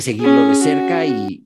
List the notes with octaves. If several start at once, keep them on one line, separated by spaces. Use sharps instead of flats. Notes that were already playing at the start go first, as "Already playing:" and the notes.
C#4 G#4
F#4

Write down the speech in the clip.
seguirlo de cerca y